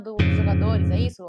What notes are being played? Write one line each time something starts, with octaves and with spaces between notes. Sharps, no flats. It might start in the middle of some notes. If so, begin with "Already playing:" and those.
F2 G#2 C#3